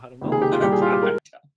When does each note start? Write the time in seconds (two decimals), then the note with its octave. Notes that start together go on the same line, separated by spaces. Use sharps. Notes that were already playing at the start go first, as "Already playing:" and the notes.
0.21 C#2 C3 D#3 A#3
0.32 G#4
0.42 G4
0.52 F4
0.62 C2 A#2 G3 G4
0.72 G#4
0.82 F4
0.92 G4
1.02 G#3 A#4